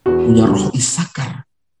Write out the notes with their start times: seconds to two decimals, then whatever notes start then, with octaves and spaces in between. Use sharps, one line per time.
0.06 E2 F#4
0.44 D3 G3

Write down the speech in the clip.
punya roh Isakar,